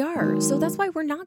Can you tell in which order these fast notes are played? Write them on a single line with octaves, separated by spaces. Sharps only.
G#3 D#3 F#3